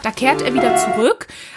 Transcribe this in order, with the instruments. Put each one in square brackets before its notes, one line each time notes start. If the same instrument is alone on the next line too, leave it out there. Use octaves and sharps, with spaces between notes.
[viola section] D3 F4 G4
[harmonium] F#4 E5 [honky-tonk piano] F5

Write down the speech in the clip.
Da kehrt er wieder zurück.